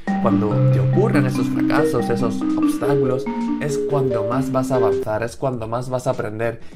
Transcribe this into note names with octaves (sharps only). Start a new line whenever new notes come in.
G3
D4
C3
C3
G3
D4
C4
D#4
A#4
G3
C4
D#4
D4
G#4
C5
A#3
D4
G#4
G4
D5
C4
C4
G4